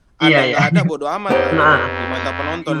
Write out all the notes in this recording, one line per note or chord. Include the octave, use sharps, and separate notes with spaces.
F2 B3 D#4 G4 A4 C5 C#5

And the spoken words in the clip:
ada iya, iya. ada bodoh amat lah gitu, nah. di mata penonton